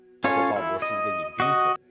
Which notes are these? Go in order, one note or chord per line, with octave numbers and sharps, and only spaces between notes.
C#4 F4 A4 C#5 G#5
E4
D#5
F#4 D#5